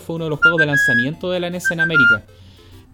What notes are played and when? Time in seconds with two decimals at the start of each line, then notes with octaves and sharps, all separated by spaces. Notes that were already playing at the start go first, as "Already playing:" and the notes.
0.42 F6
0.58 G6
0.73 G#6
1.65 G6
1.79 G6
1.94 F6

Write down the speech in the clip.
fue uno de los juegos de lanzamiento de la NES en América